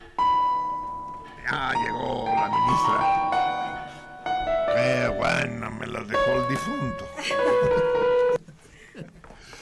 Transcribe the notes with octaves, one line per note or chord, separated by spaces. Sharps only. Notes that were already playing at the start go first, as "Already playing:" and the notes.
B5
A#5
G5
A#5
B5
C#6
A#5
G5
F#5
F#5
E5
D5
C#5
C#5
B4
A#4
A#4
B4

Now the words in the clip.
Ya llegó la ministra. Qué bueno, me las dejó el difunto.